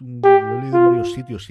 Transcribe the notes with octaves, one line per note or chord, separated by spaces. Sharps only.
G4
F4